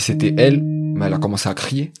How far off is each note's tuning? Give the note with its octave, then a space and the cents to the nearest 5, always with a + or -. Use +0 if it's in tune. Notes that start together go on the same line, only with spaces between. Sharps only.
D#3 -15